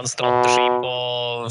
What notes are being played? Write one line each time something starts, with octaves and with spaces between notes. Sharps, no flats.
B2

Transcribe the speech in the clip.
en strategi på